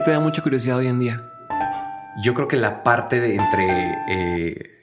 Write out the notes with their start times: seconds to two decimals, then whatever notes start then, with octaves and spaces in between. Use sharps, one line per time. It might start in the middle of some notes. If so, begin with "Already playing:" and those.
Already playing: E5
1.50 A5
1.60 G5
3.39 A5
3.69 G5